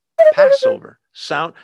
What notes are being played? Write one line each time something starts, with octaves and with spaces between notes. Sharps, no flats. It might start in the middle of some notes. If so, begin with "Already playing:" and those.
E5
D#5
D5
C5
C#5
C5